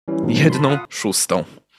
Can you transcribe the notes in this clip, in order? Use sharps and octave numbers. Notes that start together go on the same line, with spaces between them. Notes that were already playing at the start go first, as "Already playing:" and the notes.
E3 G3 C#4 E4
G#2 B2 D#3 F3 F#3
A5 B5 C6
F4 F5 F#5 D#6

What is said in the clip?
Jedną szóstą.